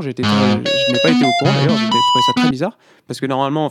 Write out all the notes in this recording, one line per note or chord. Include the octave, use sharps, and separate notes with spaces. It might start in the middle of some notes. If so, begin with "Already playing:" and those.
G#2
C#5
C#5
B3
F5
C#3
A3
B5
B3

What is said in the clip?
Je n'ai pas été au courant d'ailleurs, j'ai trouvé ça très bizarre parce que normalement en